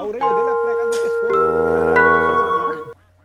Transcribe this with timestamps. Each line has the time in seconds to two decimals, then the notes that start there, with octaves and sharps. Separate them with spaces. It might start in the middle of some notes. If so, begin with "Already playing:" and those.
0.21 A#4 G#5 C6
1.30 E2 G4 E6
1.96 B5 C#6 F#6 B6